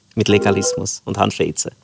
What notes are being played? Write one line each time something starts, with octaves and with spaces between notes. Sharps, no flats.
G#3 C4 F4 A#4
G4
B4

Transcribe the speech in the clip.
mit Legalismus und Handschätze.